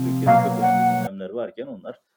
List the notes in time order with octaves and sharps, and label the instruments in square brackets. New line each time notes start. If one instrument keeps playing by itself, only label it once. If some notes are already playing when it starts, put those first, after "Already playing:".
Already playing: [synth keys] C3 F3 C4
[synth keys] B2 F#3 A#3 [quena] F5
[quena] F#5